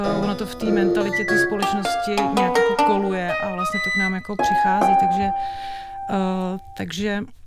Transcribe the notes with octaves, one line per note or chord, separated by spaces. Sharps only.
E2 C#3 B3
B3
C2 F2
D4
B6
C#2 F#4 C#6 G#6
G4
F5
C#3
B3
A#4
D4
D#5
D#6
B6
G#5
G5